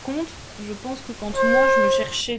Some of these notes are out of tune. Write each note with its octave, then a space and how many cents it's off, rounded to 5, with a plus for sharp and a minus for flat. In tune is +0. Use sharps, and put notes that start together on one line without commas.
C5 +30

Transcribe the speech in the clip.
contre, je pense que quand moi je me cherchais